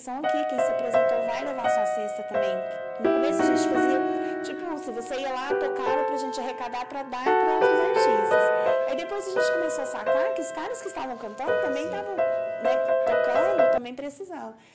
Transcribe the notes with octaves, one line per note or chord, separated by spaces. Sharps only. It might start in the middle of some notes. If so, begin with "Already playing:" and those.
D#5 F#5
C5 E5
C5 E5
D#5 F#5
C5 E5
E4 G4
D#4 F#4
D#4 F#4
G4 B4
A4 C5
F#4 A4
G4 B4
A4 C5
B4 D#5
C5 E5
B4 D#5
C5 E5
B4 D#5
C5 E5
C5 E5
C5 E5
E5
B4 D#5
C5 E5
C5 E5